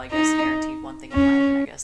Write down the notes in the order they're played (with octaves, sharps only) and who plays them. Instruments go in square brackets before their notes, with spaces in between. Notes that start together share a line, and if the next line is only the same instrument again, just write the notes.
[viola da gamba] D#4
C#4